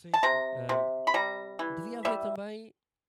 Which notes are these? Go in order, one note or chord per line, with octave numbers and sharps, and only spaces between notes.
A5
C3 A#5
C3
B5
G3 A#5
E3
G3 E5